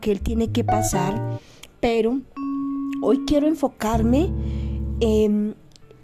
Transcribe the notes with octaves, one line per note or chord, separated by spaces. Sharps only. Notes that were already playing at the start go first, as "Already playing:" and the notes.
C#2
G#2
E4 F#5
D3 D4 G4 A#5
A#2
C#4
C#2 A2